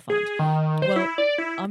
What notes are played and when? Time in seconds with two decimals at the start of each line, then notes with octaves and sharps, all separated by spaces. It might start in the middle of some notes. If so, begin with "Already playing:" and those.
0.10 G#4
0.39 D#3
0.82 C5
0.96 E4
1.18 D5
1.38 E4